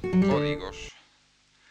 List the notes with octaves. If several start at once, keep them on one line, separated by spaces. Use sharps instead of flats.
F#4
F#3
G3
D3